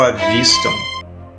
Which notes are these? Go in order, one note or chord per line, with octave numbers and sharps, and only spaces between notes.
E4
C6